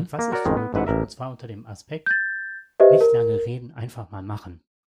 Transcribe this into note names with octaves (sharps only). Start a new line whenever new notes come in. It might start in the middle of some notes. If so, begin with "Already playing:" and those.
A#3
F#4 A#4 C#5 D5
A1 F2 D#3 G#3
B3
A1 G#2 B4 E5 F#5
A1 A#4 E5
G6 A6
G4 B4 C5 D#5 E5
A#4